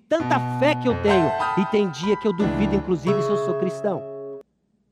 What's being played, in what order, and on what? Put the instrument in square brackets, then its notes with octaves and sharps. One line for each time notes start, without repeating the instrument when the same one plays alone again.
[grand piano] B2
F2
A4 E5 F#5 A5 C6 G6
G5 A5 B5 D#6 F6 G6
B5
C#2 E3 D4
[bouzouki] C#3 E5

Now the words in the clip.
tanta fé que eu tenho. E tem dia que eu duvido, inclusive, se eu sou cristão.